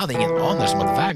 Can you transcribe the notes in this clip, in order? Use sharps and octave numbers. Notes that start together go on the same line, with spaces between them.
E3
E4
G3
G3